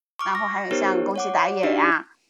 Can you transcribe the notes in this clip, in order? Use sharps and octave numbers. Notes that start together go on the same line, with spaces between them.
C#6 D6 F6
A#6
B3 D#4 G4 A#4 C5 C#5
C#5 F#5 D6
D4 D#4 F#4 G4 D5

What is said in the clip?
然后还有像宫西达也呀，